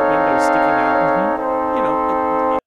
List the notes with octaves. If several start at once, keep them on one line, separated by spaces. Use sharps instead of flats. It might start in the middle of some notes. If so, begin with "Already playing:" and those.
Already playing: C4 D#4 A4 C#5 F5
C4 D#4 A4 C5